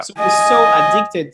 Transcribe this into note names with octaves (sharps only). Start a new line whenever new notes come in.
D#5 G#5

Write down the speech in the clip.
So we're so addicted